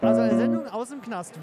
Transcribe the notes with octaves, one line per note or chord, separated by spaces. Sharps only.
A#2 C#5 E5
A#2